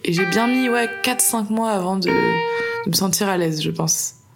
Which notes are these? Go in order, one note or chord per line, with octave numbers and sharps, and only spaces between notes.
G4
A#4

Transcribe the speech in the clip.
Et j'ai bien mis, ouais, 4-5 mois avant de, de me sentir à l'aise, je pense.